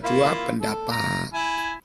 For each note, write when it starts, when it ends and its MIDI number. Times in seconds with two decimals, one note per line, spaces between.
0.03 0.50 58
0.03 0.50 64
0.03 0.50 65
0.60 0.90 69
0.91 1.22 82
1.33 1.73 64
1.33 1.73 80